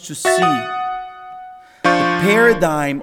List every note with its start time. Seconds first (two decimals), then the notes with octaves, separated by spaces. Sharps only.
0.25 F#4 E5 A6
0.42 F#5 D#6
1.84 F3 D4 F4 C#6 G6